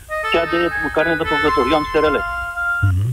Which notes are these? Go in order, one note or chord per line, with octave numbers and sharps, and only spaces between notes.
D#5
A4
D#4
G#5
B4
A4
C6
F5
F5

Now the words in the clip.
Chiar de carne de producător. Eu am SRL. Uh-huh.